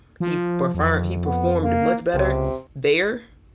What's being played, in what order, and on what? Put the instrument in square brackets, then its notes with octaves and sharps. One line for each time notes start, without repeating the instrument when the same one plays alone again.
[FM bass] F3
F2
[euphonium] B3
A#3
[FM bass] C#2 [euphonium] C3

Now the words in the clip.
He prefer he performed much better there